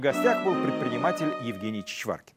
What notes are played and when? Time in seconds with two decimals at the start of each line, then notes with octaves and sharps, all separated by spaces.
0.10 F#3 B3 D4 E5
0.50 D#3 F#3 A3 C4 D#5
0.88 F#3 B3 D4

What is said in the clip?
гостях был предприниматель Евгений Чичваркин.